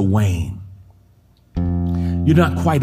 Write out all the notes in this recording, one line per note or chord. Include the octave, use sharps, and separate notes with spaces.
F2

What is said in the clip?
wane. You're not quite